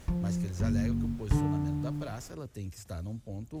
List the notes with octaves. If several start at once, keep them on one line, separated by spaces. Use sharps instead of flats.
F3
F#1
D3